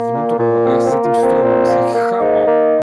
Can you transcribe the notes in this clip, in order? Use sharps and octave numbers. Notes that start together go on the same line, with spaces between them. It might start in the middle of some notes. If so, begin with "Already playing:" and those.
Already playing: A#3
A#2
A#2
A#3 C4
C4
A#3
F4
A#2
C4
A#2
A#3
A#3
G#2 D#4
A#3